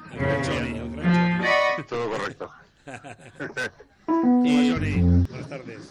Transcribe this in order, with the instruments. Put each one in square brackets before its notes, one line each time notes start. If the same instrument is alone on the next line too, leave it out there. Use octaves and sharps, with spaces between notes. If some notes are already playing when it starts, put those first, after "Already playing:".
[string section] E2 A#2 C#3
D#2
F3
D5 D#5 F#5 B5 C#6
[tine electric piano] E4
B3
G1
F2